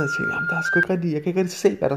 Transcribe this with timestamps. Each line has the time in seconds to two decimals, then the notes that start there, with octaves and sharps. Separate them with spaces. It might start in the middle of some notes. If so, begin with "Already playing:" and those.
Already playing: F6
0.65 G6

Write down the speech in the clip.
Jeg tænker, jamen der er sgu ikke rigtig, jeg kan ikke rigtig se, hvad der